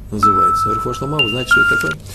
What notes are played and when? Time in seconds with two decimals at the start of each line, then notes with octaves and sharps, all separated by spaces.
0.23 E6
1.19 F7
1.51 F6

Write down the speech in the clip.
называется. Рафуа шлема, вы знаете, что это такое?